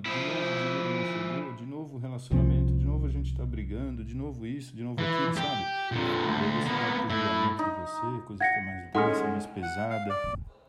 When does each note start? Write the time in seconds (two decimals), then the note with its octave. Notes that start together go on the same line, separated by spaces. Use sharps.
0.06 F3 E4
2.31 C2 C3 F3 C#4
4.98 E3
5.37 G4
5.92 A#2 D3
6.25 D2
6.66 A#3 B3
7.10 A2 E4
7.59 D#4
8.40 F#5 G#6 A#6 C#7
8.95 G#3 C#4 D#4 A4 F#5 G#5 C6 F6
9.63 F#5
9.90 F5
10.09 D5